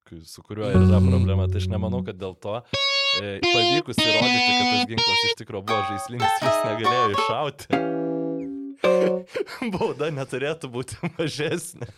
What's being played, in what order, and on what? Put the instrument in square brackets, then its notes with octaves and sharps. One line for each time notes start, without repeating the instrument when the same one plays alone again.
[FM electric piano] F#2 F#3
[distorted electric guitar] C#5
F4
D#4
B3
A#4
[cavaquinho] C#5 G5 D#6
A4 G5 A5
D#4 G#4 D#5 E5
F#4 D5 C#6
A4 C#5
[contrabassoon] E3 [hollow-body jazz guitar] C#4 G4 F5
[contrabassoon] F#3 [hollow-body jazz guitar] C5 D5